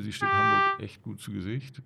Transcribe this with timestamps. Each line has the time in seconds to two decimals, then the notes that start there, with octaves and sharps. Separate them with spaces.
0.23 G4